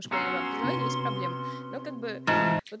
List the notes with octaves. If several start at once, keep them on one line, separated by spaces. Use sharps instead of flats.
B3 C#4 F#4 A#5 C6 E6 C7
C3 B4
G#2 E3 A3 F4 A5